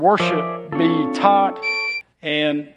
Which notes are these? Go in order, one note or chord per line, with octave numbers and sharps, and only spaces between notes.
F3 G#4 A#4 C#5 D5 E5
C4 D4 F4 A4 C#5
D7